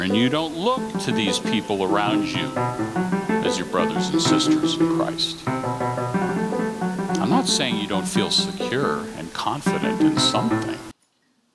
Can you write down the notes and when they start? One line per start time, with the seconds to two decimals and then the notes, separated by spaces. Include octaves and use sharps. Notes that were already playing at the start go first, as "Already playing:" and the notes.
0.10 B3
0.77 A3
0.94 G3
1.11 A3
1.27 B3
1.45 A3
1.89 E3
2.06 C3
2.12 D#3
2.34 C3
2.56 B2
2.79 A2
2.96 F#3
3.12 G3
3.29 A3
3.45 B3
3.79 A3
3.96 F#3
4.14 E3
4.25 C3
4.29 D#3
4.47 D#3
4.63 E3
4.80 E3
5.47 C3
5.63 B2
5.80 B2
5.97 B2
6.14 G3
6.21 F#3
6.29 G3
6.36 A3
6.52 B3
6.59 A3
6.81 F#3
6.98 G3
7.09 F#3
7.15 E3
7.23 G3
7.32 F#3
7.48 A3
7.71 G3
7.93 F#3
8.15 G3
8.38 G3
8.60 B3
8.83 A3
9.66 G3
9.83 A3
10.00 D#3
10.17 C3
10.34 B2
10.51 A2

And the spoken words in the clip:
and you don't look to these people around you as your brothers and sisters in Christ. I'm not saying you don't feel secure and confident in something.